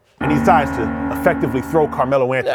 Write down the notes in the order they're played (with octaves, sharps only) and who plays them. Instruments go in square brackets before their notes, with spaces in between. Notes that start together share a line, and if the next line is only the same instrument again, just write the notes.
[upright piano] F#1 D#2 [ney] C#4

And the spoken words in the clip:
and he decides to effectively throw Carmelo Anthony.